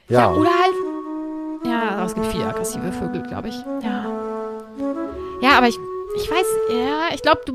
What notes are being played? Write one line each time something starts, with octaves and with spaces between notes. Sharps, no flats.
F#4
D#4
D#4
E4
A3
A3
A3
A3
A3
B3
B3
C#4
B3
A3
C#4
E4
G#4
F#4
G#4
A4
B4